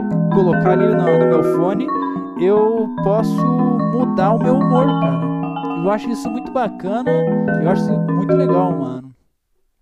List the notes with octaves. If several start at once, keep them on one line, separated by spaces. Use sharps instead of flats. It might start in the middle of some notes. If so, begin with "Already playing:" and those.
Already playing: G#3 B3 G#4
E3
G#3 B3 B5
E3 G#4
F#4
B3
F#4
E3 G#4
B4
B3
F#4
F#3 E4
F#4
C#4
F#3
C#6
C#4
B5
F#3
B3
F#3 B5
B3
E3 B5
G#3 C#4
E3 C#6
G#3 C#4
E3 C#6
G#3 B3
E3
G#3 B3
E3 C#6
G#5
C#4
G#5
E3 E5
C#4
F#3 F#5
G#5
C#4
F#5
F#3
C#4
F#3 F#5
B3
F#3
B3
E3 B4
G#3 B3
E3 G#4
G#3 B3
E3
C#4
E3 F#4
C#4
F#3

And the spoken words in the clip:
colocar ali no, no meu fone, eu posso mudar o meu humor, cara. Eu acho isso muito bacana. Eu acho isso muito legal, mano.